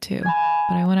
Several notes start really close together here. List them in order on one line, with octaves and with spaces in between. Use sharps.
G#6 G#5 B5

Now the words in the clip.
too. But I went